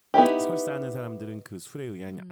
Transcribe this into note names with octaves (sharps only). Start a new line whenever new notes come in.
B3 D#4 E4 G4